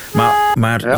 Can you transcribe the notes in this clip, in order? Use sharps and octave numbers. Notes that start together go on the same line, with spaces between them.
G#4